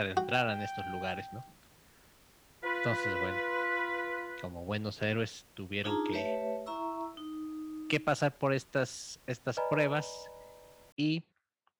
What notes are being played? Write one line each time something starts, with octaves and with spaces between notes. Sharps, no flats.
F#4 G5
F4 B4
D4 D#4 F4 G#4 A5 A#5
A3 G4 B4 C#5 E5 A5
E4 E5 A#5 C#6 E6
D#4
B4 D5 D#5 G#5 A#5 B5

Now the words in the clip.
adentraran en estos lugares, ¿no? Entonces, bueno, como buenos héroes tuvieron que, que pasar por estas, estas pruebas y